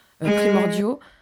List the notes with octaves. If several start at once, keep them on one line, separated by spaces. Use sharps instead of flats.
G#3